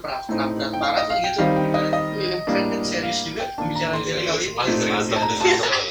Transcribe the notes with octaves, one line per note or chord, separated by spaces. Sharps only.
G5
A2 A3 C4 D#4
G5
F5
D#5
F5
G5
D#3 G3 C4 D#4 F5
G5
D#5
D#5
A2 G3 A#3 D4
F5
G5
D#3 A#3 D4 A5
A#5
C6
A#2 A3 C4 D#4
A5
A#5
A5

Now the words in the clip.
pernah kena berat banget lah gitu ibaratnya. Ya, Hmm. keren kan serius juga pembicaraan kita kali ini pasti serius ya, ada